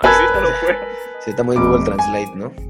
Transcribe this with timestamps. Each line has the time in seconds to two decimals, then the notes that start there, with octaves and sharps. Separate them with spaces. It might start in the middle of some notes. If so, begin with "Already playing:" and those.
0.03 A#4 B4 G#5 A5 E6 G#6
1.56 F1 D6
1.99 G#5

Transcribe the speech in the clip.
Grítalo fuera. Sí, está muy Google Translate, ¿no?